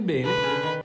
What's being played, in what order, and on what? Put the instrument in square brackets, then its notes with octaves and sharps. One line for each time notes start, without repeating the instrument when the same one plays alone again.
[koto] D3 [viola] B4
[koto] C#3
D3
D#3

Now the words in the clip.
bene,